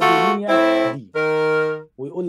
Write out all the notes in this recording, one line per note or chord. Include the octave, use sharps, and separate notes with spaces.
A3 F4 F#4 A4
A2 C4 E4
D#3 A#4